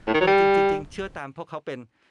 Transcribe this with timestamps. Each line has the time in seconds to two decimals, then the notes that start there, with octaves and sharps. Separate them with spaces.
0.07 A2
0.14 D#3
0.20 F#3
0.27 G3